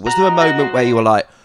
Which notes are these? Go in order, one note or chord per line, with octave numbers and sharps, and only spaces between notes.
F#4 A#5
D#5
F#4
C5
C5